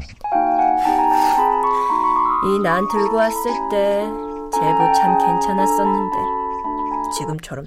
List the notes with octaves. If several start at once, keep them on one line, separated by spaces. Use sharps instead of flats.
G#5
A#3 D#4 F#4 F5 G5
F#5 G#5
B3 D#4 G4 G5 A5
G#5 A#5
G5 A5
G#5 A#5
C4 F4 G#4 A5 B5
B5 C#6
B5
A#3 D#4 F#4 A#5 C6
B5 C#6
C6 D6
E6
D#6 F6
D4 G4
C#6 D#6
A#5
B3 E4 A4 A5 B5
A#5
B5
A3 C#4 E4 G4 G#5 A#5
D4 F4 A4
C#4 F4 A4 G#5 A#5
G#5 A#5
G5 A5
G5 A5
C#4 F4 G#4 G#5 A#5
G#5 A#5
D4 F4 A4 G#5 A#5
A5 B5
C#4 F#4 A4 A5 B5
A3 D4 F#4 A4 A5 B5
B5
G#5 A#5
F4 A4